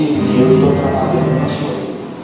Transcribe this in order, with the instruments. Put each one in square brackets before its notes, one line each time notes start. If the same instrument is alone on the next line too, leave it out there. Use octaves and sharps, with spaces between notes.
[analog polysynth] G2 D#3 [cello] G#3 B3
[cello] F2 F3
D3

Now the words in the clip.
em mim, eu estou trabalhando na sua vida.